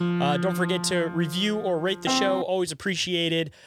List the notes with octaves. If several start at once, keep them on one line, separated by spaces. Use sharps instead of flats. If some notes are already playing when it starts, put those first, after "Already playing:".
Already playing: F3
C4